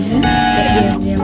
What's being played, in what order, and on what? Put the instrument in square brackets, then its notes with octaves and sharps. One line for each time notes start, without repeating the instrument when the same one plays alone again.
[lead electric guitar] G#2 F#5 [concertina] G#5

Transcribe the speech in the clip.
kayak diam-diam